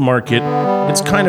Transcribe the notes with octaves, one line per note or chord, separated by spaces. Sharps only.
D3
B3
G3
D3
D3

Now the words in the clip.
market, it's kind